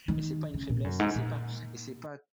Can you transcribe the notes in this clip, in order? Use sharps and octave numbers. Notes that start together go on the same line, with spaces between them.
D#3
C#3
A#2
F#2
G#2
A#2